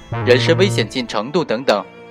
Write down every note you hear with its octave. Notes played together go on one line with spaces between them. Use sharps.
A#2
G#2
A#2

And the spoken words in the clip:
人身危险性程度等等，